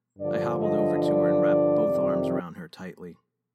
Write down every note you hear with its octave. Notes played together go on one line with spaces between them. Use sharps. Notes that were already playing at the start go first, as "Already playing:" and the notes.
G2 D3 F3 D5
D#5
D5
F2 C3 D#3